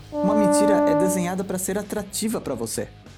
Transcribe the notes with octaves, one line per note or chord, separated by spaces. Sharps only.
D4